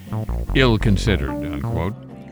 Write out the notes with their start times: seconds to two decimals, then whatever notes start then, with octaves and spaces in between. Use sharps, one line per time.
0.12 A2
0.28 A#1
0.49 F#1
0.80 F#1
1.07 C2
1.28 D4
1.64 A#2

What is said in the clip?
ill considered, unquote,